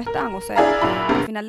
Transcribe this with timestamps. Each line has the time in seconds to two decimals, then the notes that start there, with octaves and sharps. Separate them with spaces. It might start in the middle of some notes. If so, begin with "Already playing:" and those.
0.06 A#4
0.56 D4 E4 G#4 D5 F5 A#5
0.82 A#2 F#3 E4 F#4 B5
1.09 E2 G2 C3 A#3